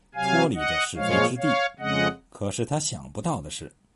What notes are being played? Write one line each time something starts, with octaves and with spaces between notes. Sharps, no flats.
C3 F#3 F5 G#5
D#5 F#5
A#2 F3 G#3 C#5 F5
C#5 F5
F2 C#3 G#3 D#5 F#5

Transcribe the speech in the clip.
脱离这是非之地。可是他想不到的是，